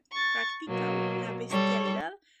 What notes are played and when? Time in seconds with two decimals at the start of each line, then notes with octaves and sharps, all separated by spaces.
0.13 C#6 A6
0.67 B2 F#3 A#3
1.50 G3 A4 C#5